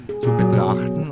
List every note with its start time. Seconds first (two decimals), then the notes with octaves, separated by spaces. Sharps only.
0.09 G#4
0.23 A#2 G#4
0.39 F#3
0.53 B2